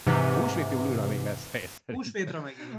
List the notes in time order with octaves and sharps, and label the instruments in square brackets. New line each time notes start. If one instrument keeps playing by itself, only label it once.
[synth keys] G#2 C3 E3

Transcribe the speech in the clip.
A húsvéti blúra még lesz hely. Húsvétra meg